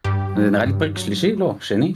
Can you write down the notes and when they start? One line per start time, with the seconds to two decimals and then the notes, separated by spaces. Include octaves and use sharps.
0.04 G2 G4
0.36 F#3
0.66 G2
0.96 F#3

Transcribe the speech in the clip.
זה נראה לי פרק שלישי? לא, שני?